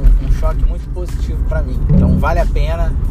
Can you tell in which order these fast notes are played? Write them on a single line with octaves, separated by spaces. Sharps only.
D3 F#3 E2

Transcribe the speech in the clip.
um choque muito positivo para mim. Então vale a pena